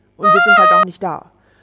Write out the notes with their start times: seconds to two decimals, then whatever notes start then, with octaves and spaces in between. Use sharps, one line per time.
0.24 D#5
0.36 F5
0.47 F5
0.57 D#5